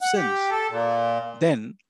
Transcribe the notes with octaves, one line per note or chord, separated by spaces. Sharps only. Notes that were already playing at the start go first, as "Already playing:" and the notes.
F#5
G4
A4
A#2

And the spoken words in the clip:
sins. Then